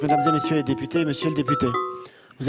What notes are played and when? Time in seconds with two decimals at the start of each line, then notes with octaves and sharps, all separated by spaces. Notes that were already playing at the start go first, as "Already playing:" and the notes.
Already playing: G#4
0.09 F#5
0.18 B4
0.27 E6
0.44 E4
0.70 E4
0.96 B4
1.22 F#4
1.48 B4 E6
1.66 C#6
1.74 F#4 D#6